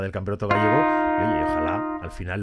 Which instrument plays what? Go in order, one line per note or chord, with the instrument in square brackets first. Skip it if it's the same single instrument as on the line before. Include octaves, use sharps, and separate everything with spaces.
[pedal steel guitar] D#4 F4